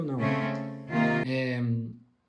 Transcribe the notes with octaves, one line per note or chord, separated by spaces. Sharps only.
C#3 A3 C4 C#4
C3 D#3 A#3 F4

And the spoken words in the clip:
ou não. É,